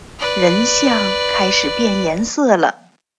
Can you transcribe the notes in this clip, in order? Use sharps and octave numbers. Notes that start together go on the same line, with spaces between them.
B4 D5